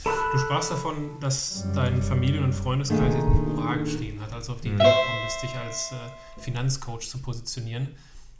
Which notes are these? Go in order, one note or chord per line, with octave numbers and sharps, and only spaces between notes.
A4 B5 E6 F#6
F#2 G3
A#2 D3 D#3 A3 D#4 G#4
C5 E5